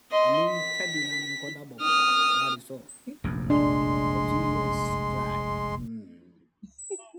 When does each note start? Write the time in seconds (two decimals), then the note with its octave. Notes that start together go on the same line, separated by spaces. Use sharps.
0.11 D#5 C6
0.50 B6
1.82 D#6 F6
3.24 F1 A#1 F#2
3.50 G#3 D4 C6